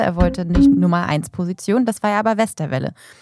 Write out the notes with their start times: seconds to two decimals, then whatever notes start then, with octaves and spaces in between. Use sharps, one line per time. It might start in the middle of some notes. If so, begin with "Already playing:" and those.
0.20 C4
0.55 C#4